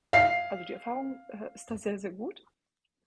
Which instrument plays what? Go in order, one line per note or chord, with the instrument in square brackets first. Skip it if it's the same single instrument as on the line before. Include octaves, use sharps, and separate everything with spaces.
[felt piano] F5 C7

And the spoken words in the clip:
also die Erfahrung äh, ist da sehr, sehr gut,